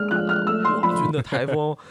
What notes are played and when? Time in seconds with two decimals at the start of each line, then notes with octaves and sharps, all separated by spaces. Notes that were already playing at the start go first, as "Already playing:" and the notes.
Already playing: G#3 F6
0.11 F3 F#6
0.29 F6
0.47 A3 E6
0.65 C6
0.83 F3 B5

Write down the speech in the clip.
的，我军的台风，